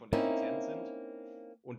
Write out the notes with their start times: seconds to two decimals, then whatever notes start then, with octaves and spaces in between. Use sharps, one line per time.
0.13 A#3 C4 C#4 D#4 E4